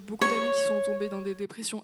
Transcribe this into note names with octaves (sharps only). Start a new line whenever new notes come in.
C#5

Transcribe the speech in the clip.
beaucoup d'amis qui sont tombés dans des dépressions